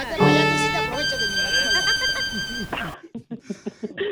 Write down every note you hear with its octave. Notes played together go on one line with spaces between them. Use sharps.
D3 F#3 G#4 A4
G6